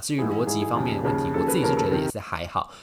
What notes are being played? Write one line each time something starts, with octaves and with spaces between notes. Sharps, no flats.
G#2 E3 G#4
G#2 E3 G#4
G#4
D#2 C#3 F3
D#2 C#3 F3
D#2 C#3 F3 A4
B4
D#2 C#3 F3 A#4
A4
C3 D#3 A#4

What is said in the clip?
至于逻辑方面的问题，我自己是觉得也是还好。